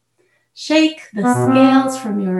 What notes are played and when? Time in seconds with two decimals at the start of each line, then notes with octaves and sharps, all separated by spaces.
1.23 B3
1.35 B2
1.46 C4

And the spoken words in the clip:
Shake the scales from your